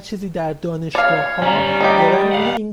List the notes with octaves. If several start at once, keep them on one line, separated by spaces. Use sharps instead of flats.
C#5 D5 F5
G3 C#4 A#5
D#3 D#4 G4
F5 F#5